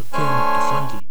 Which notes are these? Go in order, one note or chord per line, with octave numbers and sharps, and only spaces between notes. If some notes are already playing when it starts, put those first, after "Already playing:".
A3 D4 C5 C#5 G#5 F6